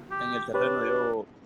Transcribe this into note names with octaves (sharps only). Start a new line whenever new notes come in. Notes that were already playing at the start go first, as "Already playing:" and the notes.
G4
D4 G4 B4 C#5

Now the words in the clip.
en el terreno yo,